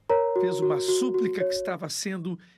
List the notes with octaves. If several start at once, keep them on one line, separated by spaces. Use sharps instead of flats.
A#4 C#5 A#5
F#4
F#4
F#4
F#4
C#5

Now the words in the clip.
Fez uma súplica que estava sendo